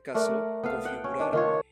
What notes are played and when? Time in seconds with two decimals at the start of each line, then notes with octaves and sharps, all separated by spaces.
0.14 A3 A#4 D5 F#5
0.63 B3 A4 F5
0.85 F#5 G5
1.04 C#4
1.20 D#3 D4
1.33 D#3 F4 C#5